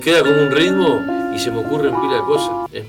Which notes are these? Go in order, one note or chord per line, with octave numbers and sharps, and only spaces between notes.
C#4 F6 A6 F7
D4
F4
F4
F4
F#4 G#5 B5 D6
F4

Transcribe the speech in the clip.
queda como un ritmo y se me ocurren pila de cosas. Es